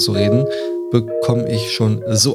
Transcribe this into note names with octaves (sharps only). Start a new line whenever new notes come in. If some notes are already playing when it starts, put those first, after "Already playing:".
Already playing: F4
G#4 D#5
F4
A#4 D#5
F#4
C#5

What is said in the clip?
zu reden, bekomme ich schon so